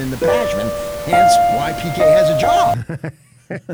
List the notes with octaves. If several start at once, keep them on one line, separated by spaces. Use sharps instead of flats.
B4
D5
F5
D#5
F5